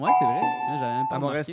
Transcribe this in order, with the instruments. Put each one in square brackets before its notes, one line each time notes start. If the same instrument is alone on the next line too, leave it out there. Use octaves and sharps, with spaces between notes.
[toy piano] F#5 G#5 B5
[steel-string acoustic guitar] A5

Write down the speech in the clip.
Ouais, c'est vrai. J'avais même pas remarqué.